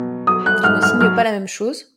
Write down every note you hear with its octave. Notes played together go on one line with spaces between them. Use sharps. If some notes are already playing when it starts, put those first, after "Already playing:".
Already playing: B2 F#3
F#3 D#6
F#6
G#2 F6
F6
F#3 F6